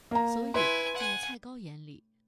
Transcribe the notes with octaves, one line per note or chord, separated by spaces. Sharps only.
A#3 A#5
E4 B4 G#5 C6
F#5 G#5